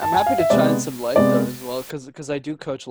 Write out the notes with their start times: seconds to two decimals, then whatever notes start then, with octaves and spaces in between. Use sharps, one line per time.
0.02 A5
0.14 G#5
0.26 F5
0.38 E5
0.50 C3 G#3 B3 D5
1.16 C3 G#3 B3 D5